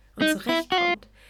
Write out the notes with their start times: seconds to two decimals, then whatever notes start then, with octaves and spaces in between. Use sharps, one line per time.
0.22 D#4
0.49 E4
0.72 F#4
0.78 F4